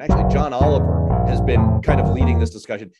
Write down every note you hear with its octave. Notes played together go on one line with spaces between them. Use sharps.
F#1 B1 F#3
E2 G#2 C#3
A#1 G2
E2 A2 C3 F3
G1 F#2 D#3
E2 A#3